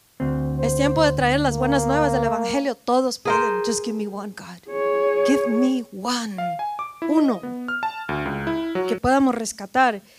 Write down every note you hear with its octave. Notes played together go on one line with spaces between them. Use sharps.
D2 C4
C5
A#3
G#4 A#4 C5
G#4 C#5
F5
G#5
D6
E4
D#5
B3
F6
A5
D2
C#2
E4
F#3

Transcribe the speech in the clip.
Es tiempo de traer las buenas nuevas del Evangelio. Todos pueden. Just give me one, God. Give me one. Uno. Que podamos rescatar